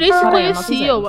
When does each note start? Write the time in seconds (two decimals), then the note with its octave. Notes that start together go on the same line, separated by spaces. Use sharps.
0.10 F4